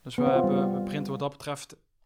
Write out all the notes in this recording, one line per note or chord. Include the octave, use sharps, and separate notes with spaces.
B3
C4
F4
G3